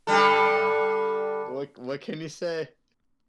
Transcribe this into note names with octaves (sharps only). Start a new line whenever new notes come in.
D3 G3 A4